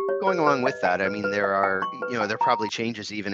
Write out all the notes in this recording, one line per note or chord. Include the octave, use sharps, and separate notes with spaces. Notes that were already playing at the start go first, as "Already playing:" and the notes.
Already playing: G4
C#5
B4
B4
D#5
G5
B4
B4
D#5
G5
C#6
B4
G5
A#5